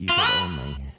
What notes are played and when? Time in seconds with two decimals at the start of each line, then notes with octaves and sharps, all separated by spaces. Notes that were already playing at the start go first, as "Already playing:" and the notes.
0.09 F4
0.24 B4